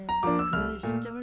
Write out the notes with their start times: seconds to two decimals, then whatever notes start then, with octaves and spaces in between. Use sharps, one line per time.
0.09 A#5
0.23 F3 A#3 D4 D6
0.39 E6
0.53 C2 F6
0.83 A#2 A3